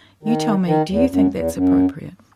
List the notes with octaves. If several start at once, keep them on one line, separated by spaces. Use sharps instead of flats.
D#3
D#3
E2
F#2
E2
F#2